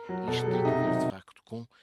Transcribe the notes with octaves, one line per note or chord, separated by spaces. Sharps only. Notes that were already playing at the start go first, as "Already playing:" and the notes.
Already playing: A#4
F#3
B2 A4
G#4
F#3
G4
C3 D#4
D#3 F#3